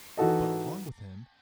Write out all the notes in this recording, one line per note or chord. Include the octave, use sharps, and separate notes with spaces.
E3 D#4 F#4 A4 D#5